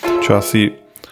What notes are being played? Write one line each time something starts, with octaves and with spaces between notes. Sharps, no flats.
G#3 F4 A4 E5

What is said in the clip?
čo asi